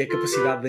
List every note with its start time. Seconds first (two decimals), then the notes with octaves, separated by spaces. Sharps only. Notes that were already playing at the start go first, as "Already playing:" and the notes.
0.09 F4 A4
0.32 G4 B4